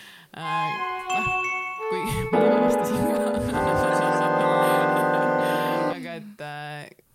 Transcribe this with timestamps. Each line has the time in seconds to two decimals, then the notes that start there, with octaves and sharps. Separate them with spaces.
0.43 G#5 C6
0.79 F#4
1.10 C#6 E7
1.44 C#7
1.80 A4
2.33 G#3 A3 B3 D4 G#4 A#4
3.53 D#3 F3 B3 D4 G4 C5